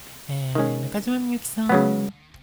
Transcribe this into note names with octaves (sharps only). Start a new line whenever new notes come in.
D#3 G#3 C#4
C#3 F#3 B3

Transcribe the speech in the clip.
えー、中島みゆきさん